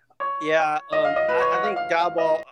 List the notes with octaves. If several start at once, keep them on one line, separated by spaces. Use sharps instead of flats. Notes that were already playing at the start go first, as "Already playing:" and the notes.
C#5
D#5
F5
D#5
B4
C#5
F#5
F5
F5
F5
D#5